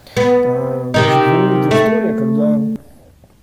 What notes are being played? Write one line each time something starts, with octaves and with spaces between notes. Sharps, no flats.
B3
C3 D#3 D#4
A3